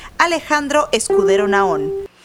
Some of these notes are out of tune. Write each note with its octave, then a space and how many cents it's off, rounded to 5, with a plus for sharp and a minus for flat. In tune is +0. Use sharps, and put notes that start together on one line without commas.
G4 +0